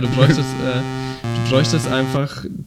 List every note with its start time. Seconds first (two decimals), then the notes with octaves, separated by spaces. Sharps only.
0.04 C3
1.24 A#2
1.54 A#2
1.84 C3